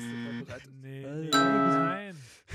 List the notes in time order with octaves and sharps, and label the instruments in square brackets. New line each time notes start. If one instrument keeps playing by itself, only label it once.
[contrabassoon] C#3 [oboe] E5 [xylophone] E6 G6